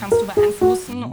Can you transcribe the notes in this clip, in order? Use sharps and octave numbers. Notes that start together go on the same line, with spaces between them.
A#4
G#4
F#4